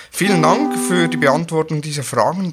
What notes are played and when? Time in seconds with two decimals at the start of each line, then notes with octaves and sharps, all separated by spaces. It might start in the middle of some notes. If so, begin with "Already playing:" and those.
0.25 B3 G4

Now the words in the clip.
Vielen Dank für die Beantwortung dieser Fragen.